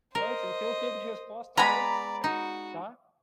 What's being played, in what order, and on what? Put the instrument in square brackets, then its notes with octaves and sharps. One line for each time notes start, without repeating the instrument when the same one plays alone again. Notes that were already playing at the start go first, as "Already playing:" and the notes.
[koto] A#4 [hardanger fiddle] C5 D#5
[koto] G#3 B3 G#4 [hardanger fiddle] D5 [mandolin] A#5 B5
[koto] D#4 [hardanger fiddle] F#4